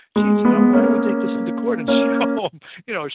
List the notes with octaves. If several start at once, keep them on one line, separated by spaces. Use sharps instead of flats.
G#3
G#3 B3
A#3 C#4
A#3 C#4